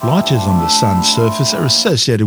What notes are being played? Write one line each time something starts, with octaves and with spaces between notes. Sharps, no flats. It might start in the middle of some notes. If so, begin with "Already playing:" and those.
Already playing: A2 E4 G4 C5
F3 A3 D4
A2 A4
G3 C4 E4
E3 C5
G3 A#3